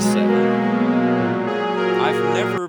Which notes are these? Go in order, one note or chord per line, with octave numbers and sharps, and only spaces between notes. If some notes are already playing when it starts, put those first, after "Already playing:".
Already playing: B2 F#3 G#3
A#3
A#2 F#3
G#4
A#4